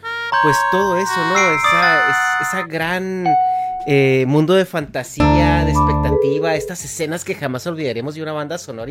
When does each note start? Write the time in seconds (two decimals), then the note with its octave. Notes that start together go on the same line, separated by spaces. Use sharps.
0.04 A#4
0.32 C#5 A#5 C6 G6
1.08 F#4
1.35 E6 C7 D7
1.64 D5 D#6
1.83 F#5 A6
3.26 F#5
5.20 D2 D4 A#5 E6
5.75 B5 D6
6.08 G#4 A4 B4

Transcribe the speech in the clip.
pues todo eso, ¿no? Esa, esa gran... Eh, mundo de fantasía, de expectativa, estas escenas que jamás olvidaremos de una banda sonora